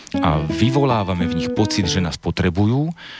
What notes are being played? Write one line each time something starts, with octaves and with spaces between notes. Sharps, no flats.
C#4
E3
E4
A5
B3
D#4
D3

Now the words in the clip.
a vyvolávame v nich pocit, že nás potrebujú